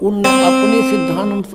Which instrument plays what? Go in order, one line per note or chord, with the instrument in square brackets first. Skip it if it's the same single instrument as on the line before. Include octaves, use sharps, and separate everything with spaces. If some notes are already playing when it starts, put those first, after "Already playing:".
[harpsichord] C4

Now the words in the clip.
उनने अपने सिद्धांत